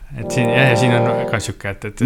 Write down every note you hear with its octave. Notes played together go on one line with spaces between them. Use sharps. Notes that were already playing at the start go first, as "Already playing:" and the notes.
A#2 D#3 F3 G3